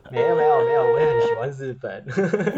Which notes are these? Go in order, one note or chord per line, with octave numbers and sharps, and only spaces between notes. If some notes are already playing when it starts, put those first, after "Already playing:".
A#4